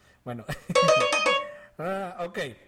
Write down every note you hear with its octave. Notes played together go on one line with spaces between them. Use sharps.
C#5
D#5
C#5
D#5
C#5